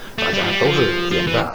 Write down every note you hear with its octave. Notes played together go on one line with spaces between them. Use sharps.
A3
G3
F3
G3
F3
F3
E3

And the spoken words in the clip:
大家都是点赞。